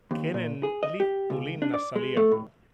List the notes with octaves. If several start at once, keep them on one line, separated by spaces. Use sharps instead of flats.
D#2
A#2
G#4
D#5
G4
C#2
D4
D5
G#3
A3
A2